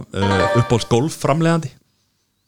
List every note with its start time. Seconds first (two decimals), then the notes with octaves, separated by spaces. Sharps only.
0.22 A#3
0.31 G4
0.40 D5